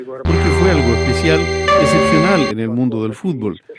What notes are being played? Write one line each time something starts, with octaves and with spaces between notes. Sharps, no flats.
E2 G4 C7
D2 C#5 D5